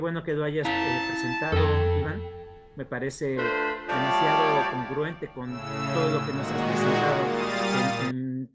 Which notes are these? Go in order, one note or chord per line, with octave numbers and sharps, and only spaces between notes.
E4 F5 A5 A#5
F2 A4 G5
A3 D4 F4 B4 C5
F3 G3 A3 G4 C#5 D5
A2 C#3 E6
A#2 D#3 G#3 F#4
A#2 G3 F5 D#6 A6